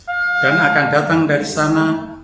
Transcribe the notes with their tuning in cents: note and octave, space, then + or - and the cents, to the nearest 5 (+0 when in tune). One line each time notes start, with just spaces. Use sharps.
F5 +30